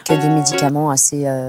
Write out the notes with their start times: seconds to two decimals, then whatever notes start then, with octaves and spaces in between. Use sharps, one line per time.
0.09 C#4 F#4 C#5 F#5 A5
0.52 C#4 F#4 C#5